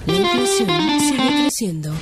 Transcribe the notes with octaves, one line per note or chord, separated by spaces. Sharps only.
G4
F4
G4
F4
D#4
D4
D4
C4
D4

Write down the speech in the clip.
La inflación sigue creciendo.